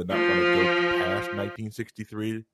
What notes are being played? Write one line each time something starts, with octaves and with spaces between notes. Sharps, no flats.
F3